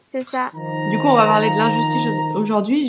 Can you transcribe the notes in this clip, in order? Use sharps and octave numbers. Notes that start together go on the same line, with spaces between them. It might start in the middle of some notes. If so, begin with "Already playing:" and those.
D#3 F3 A#5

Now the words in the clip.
C'est ça. Du coup, on va parler de l'injustice aujourd'hui.